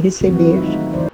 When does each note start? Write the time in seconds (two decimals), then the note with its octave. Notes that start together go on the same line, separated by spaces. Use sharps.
0.21 D3 D#3 F#3 C4 F#4
0.39 E3 B4
0.56 D#3 G#3 D#4 F4 E5
0.69 A3
0.93 D3 E3 C5 D5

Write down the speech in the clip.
receber.